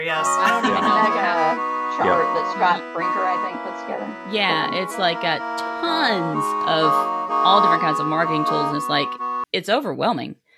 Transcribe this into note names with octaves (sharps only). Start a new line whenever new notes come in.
D#5
F#3 C#4 F#4 E5
D#5
E5
A#4
G#3 B3 D#4 F#4
G#4
B3 E4 C#5
B4
A#4
B4
B3 D#4 F#4
F#3 A#3 D#4 F#4
B3 E4
B3 D#4 F#4 B4
A#3 C#4 E4
F#3 B3 E4
G#3 C#4 F#4
A#3 E4 B4
A#4
A#3 E4
F#3 A#3 C#4
G#3 D#4 F#4
F#3 A#3 D#4 F#4 G#4
F#4
A#3 D#4 F#4 G#4
B3 F#4
G#4
A#3 D#4 F#4
G#4
B3 F#4
B3 F#4